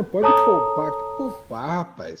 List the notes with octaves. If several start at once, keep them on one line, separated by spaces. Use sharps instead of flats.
A4 C#5 A5 A#5 D#6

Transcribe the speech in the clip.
Ah, pode poupar. Que poupar, rapaz?